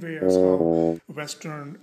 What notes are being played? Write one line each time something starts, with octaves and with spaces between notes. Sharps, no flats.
F#2
E2